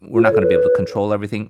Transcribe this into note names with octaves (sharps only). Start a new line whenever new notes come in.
F4
C#5
A4
B4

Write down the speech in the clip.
we're not going to be able to control everything.